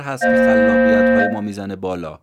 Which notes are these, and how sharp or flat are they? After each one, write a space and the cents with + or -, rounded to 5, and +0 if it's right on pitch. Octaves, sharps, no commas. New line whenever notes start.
A#3 +5 C5 +0 D#5 -25